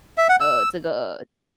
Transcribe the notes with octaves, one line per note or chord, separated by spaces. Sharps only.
E5
F#5
E6